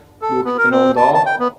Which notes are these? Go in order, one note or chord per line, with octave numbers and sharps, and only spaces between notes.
A4
B3
A#4
C4
A5
A5
G5
B3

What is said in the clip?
schauen einander an.